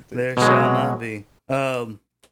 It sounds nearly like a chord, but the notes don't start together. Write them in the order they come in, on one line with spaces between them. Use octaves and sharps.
B2 G#3 F#3